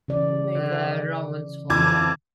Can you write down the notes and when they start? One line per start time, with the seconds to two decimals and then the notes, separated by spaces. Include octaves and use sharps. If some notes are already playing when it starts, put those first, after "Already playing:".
0.08 C#3 E3 D5
1.70 F2 E3 E4 A4 D6 G#6